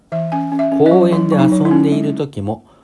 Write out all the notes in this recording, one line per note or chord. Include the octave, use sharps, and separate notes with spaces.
E3 E5
C#4 G#5
C#4
E5
C#4
D#5
F#3
F#3 E4
F#3
D#4
F#3
E4
C#4
G#3